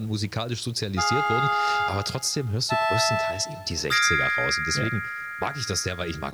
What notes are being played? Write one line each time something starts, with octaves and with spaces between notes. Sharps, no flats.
G#4 F5
E5 A5
D#6 F6 G#6 A#6 C7 D7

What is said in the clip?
musikalisch sozialisiert worden, aber trotzdem hörst du größtenteils eben die 60er raus und deswegen mag ich das sehr, weil ich mag